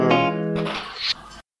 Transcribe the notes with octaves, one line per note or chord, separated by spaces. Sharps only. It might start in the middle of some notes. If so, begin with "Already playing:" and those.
Already playing: E3 G#3
C#4 F4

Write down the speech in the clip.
euh,